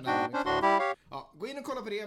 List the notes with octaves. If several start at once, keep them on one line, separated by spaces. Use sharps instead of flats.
G#2 D4 F#4 G5
C#4 D4 C5
D2 A2 D4 F#4 C6
G3 E4 G4
G4 C#5 F5